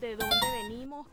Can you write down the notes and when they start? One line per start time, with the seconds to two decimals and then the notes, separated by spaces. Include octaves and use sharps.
0.21 G5
0.31 F5
0.42 A#5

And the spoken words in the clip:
de dónde venimos,